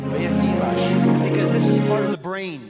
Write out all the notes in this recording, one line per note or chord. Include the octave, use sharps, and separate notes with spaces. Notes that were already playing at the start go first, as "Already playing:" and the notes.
Already playing: F2 C#3 G#3 C4
C#3 F#3 A#3 C#4 F4
C#3 F3 A#3 D#4
C#3 G#3 C#4 G#4